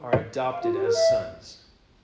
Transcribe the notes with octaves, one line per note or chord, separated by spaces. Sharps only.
F5
F4
G4
A#4
E5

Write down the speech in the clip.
are adopted as sons.